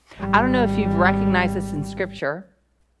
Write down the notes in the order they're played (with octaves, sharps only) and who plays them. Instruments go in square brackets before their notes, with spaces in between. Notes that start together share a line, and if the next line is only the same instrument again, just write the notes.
[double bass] G#1 G3